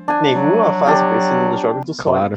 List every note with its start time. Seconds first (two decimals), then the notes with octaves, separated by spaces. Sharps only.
0.08 D4 G#5
0.32 F#3
0.86 D4 G4 G5